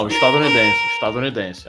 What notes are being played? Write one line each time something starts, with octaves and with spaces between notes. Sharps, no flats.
A#4
A#4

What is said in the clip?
Não, estadunidense. Estadunidense.